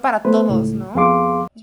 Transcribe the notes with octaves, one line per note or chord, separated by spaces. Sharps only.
A3 B3 B4 C5
C#2 A2
F2 B3 G#4 F5 C6 D6